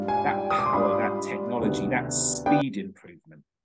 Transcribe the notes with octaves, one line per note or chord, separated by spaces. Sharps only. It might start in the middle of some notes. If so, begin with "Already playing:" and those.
Already playing: G#2 G3 D4 F4
G#5
G5
D#6
D6
C6
G#2 G3 D4 F4 B5
D2 C3 D#3 B3 D4
B3 D4 G5